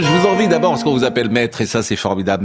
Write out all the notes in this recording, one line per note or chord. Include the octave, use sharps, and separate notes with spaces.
A#4 B4 F5 C6
A#3 C#4 G#4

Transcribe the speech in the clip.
Je vous envie d'abord parce qu'on vous appelle maître et ça c'est formidable.